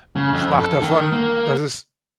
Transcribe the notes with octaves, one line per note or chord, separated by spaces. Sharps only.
C#3
F2
A4
D#3
A#3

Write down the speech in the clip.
sprach davon, dass es,